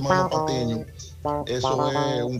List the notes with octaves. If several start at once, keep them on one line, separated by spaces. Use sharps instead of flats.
F#3
D#3
D3
C3
D3
D3